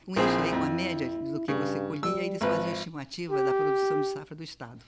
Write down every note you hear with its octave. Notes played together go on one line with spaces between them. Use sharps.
A#1 C4 E4 G#4
F2
G2 C#3
G3 E6
G#1 F3 B4
G4